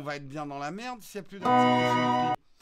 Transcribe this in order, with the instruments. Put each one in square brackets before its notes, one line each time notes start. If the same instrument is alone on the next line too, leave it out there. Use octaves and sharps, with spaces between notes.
[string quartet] B2 D#4 B5 [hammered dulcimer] B3